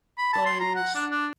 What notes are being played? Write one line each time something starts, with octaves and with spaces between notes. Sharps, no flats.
B5
A5
C6
A#5
F#5
D4
D4